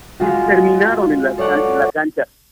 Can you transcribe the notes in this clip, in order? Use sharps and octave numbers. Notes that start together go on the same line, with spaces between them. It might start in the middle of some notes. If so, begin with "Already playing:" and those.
G#3 F4 F#4
A4 C#5 D5 F#5 A5